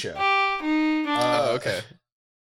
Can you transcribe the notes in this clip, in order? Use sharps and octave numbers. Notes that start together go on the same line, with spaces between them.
G4
D#4
D4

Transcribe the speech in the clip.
show. Uh, oh, okay.